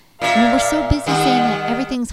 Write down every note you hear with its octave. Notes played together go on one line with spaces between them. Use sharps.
A#2 E5 F5
D#3 G3 F#5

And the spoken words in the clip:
And when we're so busy saying that everything's